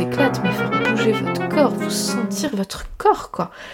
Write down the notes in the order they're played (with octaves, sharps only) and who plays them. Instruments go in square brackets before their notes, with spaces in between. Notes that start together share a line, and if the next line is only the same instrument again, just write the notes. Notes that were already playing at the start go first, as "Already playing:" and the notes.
Already playing: [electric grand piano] B2
[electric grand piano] C2 [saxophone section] B4
[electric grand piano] G#3 [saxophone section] B4
[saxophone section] A#4
[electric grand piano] C#4 [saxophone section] A4
[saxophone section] A#4
B4
[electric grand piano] C3 [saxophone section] A#4
[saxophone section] A4
[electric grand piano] F3 [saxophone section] A4
[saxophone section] F#4
[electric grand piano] G#3 [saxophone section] F4
[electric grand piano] G#3 [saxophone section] D#4
[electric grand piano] G3 [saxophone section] C#4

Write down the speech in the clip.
éclate, mais faire bouger votre corps, vous sentir votre corps, quoi.